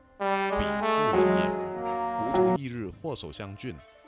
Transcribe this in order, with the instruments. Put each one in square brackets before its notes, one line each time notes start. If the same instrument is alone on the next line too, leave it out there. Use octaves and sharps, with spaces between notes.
[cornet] G3
G#3
A3
[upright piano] F#3 [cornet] G#3
[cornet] A#3
[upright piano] F#3